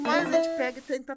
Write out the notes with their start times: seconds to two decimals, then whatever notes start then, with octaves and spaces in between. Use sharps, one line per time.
0.05 A#3
0.12 D4
0.19 F3
0.26 C4
0.33 E4